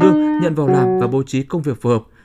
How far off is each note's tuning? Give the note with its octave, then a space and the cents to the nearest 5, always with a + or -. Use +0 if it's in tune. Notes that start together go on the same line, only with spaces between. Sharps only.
D#4 -45
F#3 +5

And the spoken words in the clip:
Nương nhận vào làm và bố trí công việc phù hợp,